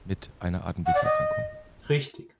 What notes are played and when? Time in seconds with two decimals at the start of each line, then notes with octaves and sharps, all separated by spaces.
0.86 F#5
0.95 D5
1.04 D#5